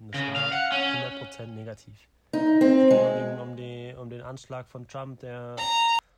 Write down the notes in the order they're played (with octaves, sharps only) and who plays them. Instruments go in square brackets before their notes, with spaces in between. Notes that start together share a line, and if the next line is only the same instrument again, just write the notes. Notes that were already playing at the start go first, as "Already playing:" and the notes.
[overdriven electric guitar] C#3
F5
F#5
C#4
[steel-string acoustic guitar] D#4
C4
G#3
[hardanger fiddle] A#5